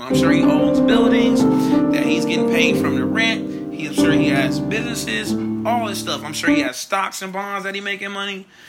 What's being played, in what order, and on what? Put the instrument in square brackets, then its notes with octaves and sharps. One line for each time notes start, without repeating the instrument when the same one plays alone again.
[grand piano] D#2 D3 G3 C4
D4
D4
C4
C4
A#3
A#3
C4
C2 C3 D#3 A4
D4
A#3
A#3
C4
G2 D#3 G3
D2 C3 D#3 G3 D4
A2 A3
D4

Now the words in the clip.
I'm sure he owns buildings that he's getting paid from the rent. He, I'm sure he has businesses, all this stuff. I'm sure he has stocks and bonds that he making money,